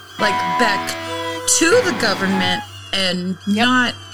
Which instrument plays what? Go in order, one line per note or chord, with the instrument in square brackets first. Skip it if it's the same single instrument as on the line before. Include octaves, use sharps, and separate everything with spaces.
[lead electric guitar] E4 F#5 [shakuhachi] B5
[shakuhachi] B4
[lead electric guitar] F#2 A2
[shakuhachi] G#5